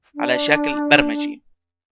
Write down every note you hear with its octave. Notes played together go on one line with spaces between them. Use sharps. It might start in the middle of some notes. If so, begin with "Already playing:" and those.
D4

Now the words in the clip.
على شكل برمجي